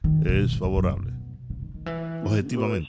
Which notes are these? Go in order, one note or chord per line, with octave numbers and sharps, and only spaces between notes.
D#3
B2
G#2
E2
F#2
B2
C#3
D#3
D#3
E3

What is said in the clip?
es favorable. Lo Objetivamente.